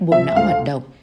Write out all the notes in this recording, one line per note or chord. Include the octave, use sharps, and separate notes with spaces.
F3 E5
D2 F5